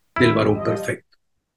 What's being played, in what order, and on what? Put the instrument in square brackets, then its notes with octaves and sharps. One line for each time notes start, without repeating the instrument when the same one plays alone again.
[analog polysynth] G#1 F2 G4 [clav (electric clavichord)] E4
[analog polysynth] F3 G3 D#5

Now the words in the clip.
del varón perfecto.